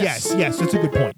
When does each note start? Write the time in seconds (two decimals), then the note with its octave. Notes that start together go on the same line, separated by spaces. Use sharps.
0.25 E4 A4
0.46 D4 E4
0.58 C#4 F4 C5
0.72 F4 G#4 A4 D#5
0.92 G#4 C5 C#5 E5